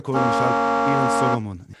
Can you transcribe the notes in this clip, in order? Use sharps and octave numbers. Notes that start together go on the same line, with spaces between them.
A#3 C#4